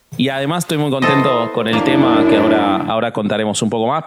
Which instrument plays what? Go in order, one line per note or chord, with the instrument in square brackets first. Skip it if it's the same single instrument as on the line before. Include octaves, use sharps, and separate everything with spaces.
[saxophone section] B3 E4 C5 [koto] A4 D#5
[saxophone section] F#2 [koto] A#3 [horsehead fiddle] D4 E4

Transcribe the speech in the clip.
Y además estoy muy contento con el tema que ahora, ahora contaremos un poco más,